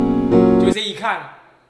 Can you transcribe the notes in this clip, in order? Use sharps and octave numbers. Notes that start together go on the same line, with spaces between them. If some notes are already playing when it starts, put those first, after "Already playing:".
Already playing: B2 F#3 A#3 C#4 G#4
A#2 F#3 A#3 C#4